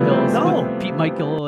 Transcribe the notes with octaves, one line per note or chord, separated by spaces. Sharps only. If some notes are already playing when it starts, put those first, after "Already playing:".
Already playing: C3 E3 F3 G3 A3 B3
A3 C4